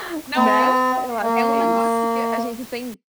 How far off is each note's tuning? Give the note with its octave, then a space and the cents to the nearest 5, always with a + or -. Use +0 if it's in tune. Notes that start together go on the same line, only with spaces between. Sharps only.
C4 -40
A#3 -25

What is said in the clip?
Não, né? eu, eu é um é negócio isso. que a gente tem.